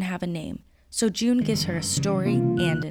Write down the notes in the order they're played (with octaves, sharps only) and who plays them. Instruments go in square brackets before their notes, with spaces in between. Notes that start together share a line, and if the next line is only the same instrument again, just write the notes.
[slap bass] D#3 G#3
F#1 G2
C#3 E3 G3
[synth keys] C3 A#3 F4
[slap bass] D#2 [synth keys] F#6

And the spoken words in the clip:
have a name, so June gives her a story and a